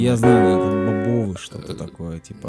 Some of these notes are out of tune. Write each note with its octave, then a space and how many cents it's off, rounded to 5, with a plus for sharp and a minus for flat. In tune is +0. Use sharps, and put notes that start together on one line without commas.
C#4 +0 F#4 +0 A#4 -35